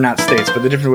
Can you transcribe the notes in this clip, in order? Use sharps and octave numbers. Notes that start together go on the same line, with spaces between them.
E4
D5
F5
C5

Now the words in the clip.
not states but the different